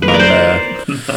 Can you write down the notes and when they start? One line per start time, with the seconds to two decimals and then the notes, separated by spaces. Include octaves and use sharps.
0.02 B4
0.08 A#4
0.14 D5
0.19 C5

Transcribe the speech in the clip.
Men uh,